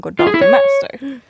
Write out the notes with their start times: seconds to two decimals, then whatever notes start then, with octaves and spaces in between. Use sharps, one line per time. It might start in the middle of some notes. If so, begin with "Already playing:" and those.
0.19 F4
0.27 G#4
0.34 E4
0.41 C#5